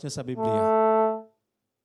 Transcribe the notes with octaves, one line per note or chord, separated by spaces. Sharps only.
A3